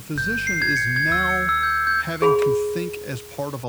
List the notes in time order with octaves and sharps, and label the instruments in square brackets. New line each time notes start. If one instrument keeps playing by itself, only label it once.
[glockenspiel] G6
C7
G#6
C#7
G#6
E6
C#7
E6
G6
G6
[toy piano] G#4 B5